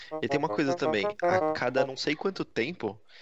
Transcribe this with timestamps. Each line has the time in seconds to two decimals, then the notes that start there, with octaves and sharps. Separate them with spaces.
0.12 D#3
0.30 C#3
0.48 G#2
0.67 F3
0.85 D#3
1.03 G#3
1.22 F3
1.31 F#3
1.40 D#3
1.77 C#3